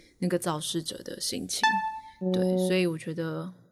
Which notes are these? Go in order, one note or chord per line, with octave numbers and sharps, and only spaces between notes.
A5
F#3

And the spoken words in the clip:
那个肇事者的心情，对，所以我觉得